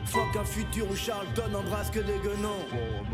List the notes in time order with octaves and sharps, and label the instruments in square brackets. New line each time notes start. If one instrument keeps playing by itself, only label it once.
[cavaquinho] G4 B5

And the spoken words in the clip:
Fuck un futur où Charlton embrasse que des guenons.